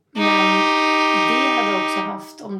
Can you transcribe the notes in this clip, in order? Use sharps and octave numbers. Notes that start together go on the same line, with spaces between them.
D#4 G4